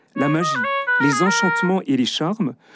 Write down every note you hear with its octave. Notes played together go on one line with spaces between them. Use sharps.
C#5
D#5
B4
C#5
B4
A#4
G#4
A#4